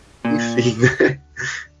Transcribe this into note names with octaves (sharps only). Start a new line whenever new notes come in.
A#2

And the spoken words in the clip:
enfim, né?